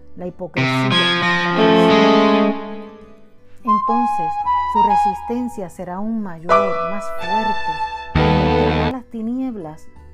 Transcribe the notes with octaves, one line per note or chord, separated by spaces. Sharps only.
C3
F3 G#6
F3 A#6
A3 C#4
G#3
C6
G#5
B5
A#5
G#5
B4 E5 D6
A5
D#2 B3 A4